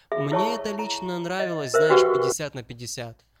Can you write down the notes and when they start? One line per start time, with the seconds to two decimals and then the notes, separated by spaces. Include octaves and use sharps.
0.12 G#4 E5
0.32 E4 C#5 A5 C#6
0.79 A#5
1.40 D#5
1.74 A#4 C5 E5
1.90 C#4 F#4 G4 B4 F#5 C#6